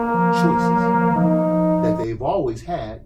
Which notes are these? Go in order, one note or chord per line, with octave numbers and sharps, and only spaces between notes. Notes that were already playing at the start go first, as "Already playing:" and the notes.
Already playing: A#3
F3
F3
F3
F#3
F3
E3
F3 D#4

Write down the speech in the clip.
choices that they've always had.